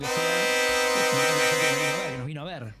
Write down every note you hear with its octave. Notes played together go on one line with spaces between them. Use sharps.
B3 C4 D#4